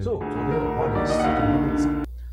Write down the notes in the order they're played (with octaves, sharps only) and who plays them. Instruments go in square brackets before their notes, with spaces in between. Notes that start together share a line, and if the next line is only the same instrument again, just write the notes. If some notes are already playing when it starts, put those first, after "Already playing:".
[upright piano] D2 G#4
D2 G#4
D3 A#4
D2
D#2 A#4
D#2 D5
D#2 D#5
F#5
D#2 F5
D3 F5
D#2
D3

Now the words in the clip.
所以我昨天我花了点时间在那边找，是